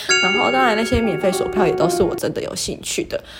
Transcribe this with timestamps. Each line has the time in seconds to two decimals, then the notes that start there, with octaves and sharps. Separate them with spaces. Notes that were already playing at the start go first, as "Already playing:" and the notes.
0.09 F#4 F6 G#6 C#7 F7
0.22 G4
0.34 G#4
0.46 G4
0.58 F#4
1.04 G4
1.08 F#4
1.23 G4
1.32 F#4
1.56 F#4
1.82 F4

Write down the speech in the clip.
然后当然那些免费索票也都是我真的有兴趣的。